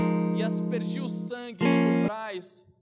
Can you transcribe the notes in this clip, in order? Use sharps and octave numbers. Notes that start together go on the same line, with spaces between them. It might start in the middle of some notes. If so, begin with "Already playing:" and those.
Already playing: F3 G#3 D#4 A#4
F3 A#3 C#4